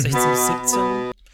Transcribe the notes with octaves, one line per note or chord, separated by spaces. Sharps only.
B2 B3
B2 B3